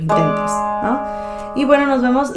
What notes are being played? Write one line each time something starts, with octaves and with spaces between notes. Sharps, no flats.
G#3 D5